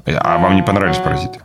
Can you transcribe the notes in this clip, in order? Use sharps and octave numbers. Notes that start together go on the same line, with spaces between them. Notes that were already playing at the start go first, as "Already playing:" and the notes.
F3
F#3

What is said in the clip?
А вам не понравились «Паразиты»?